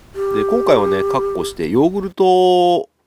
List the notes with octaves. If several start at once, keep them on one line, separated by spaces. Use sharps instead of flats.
G4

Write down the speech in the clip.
で、今回はね、カッコしてヨーグルト